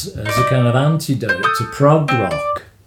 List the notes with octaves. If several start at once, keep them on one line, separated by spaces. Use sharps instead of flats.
D#4 D5
C5
A4 D#6 G6
C4
D5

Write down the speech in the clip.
as a kind of antidote to prog rock.